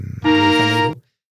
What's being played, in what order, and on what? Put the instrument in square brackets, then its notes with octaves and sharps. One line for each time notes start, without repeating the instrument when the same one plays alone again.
[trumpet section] A#3 A#4 A#5 [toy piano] D#4